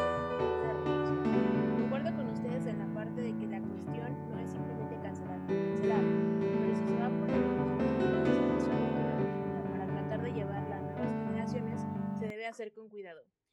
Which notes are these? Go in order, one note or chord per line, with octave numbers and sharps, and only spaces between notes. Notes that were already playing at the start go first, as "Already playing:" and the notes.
Already playing: E2 B4 D5
E2
B4
E2 F#4 A4
D3
D3 D4 F#4
D3
A3
D3 G3 B3
D3
A2 A3
A2
E3
E3
E3
A2
A2
E3
F#2
D3
D3
F#2
D3
D3
F#2
F#2
E3 G3
A2
G3
E3 A3
A2
A2 G3
A3
A2 G3
E3 G3
E3
C4
E2 G3 B3
D3
E2 A3 C4
D3 F#4
E4
D3 B3 D4
E2
D3 A3
D3
D3 G3
F#2
F#2
D3
F#2
D3
D3
D3
B3
D3 A3
G2
D3
G2
G2